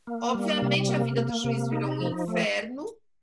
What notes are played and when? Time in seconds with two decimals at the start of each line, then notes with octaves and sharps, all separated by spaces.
0.07 A#3
0.35 G3
0.62 C3
0.89 A#3
1.18 A#3
1.44 C3
1.72 D#4
2.00 F3
2.28 A3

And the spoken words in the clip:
Obviamente, a vida do juiz virou um inferno